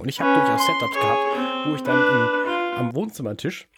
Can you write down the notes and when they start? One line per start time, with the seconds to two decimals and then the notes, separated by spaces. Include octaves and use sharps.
0.18 C#4 B4
0.57 C6
0.94 G#4 C#5
1.35 C4
1.86 D4 B4
2.46 F4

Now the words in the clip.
Und ich habe durchaus Setups gehabt, wo ich dann im, am Wohnzimmertisch